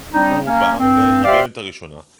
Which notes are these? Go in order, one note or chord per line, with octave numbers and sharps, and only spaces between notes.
G3 C4 D4 D#4
A#3 C#4
G2 C4
G4 C5 D5 E5 F5